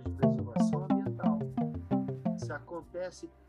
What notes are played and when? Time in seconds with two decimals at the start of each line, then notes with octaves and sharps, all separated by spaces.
0.06 F2
0.23 C3 D#3 A3
0.39 G2
0.56 F3 A3
0.73 D3
0.90 G3 C4
1.06 A#2
1.23 F3 A3
1.41 C3
1.57 D#3 A#3
1.74 F2
1.91 C3 G3 C4
2.08 C3
2.25 F3 A3
2.42 A#2